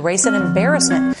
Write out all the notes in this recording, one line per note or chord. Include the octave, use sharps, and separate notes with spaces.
C4 F6
F3
F3
C4
C4 G#6